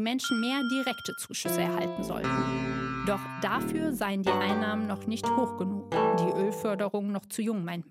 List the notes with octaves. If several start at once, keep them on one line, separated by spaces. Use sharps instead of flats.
F6
F3 E4
A1
C3
D#1
G2 F#3 F#5
G4
A#3
E3 G3 A3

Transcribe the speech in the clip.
Menschen mehr direkte Zuschüsse erhalten sollten. Doch dafür seien die Einnahmen noch nicht hoch genug, die Ölförderung noch zu jung, meint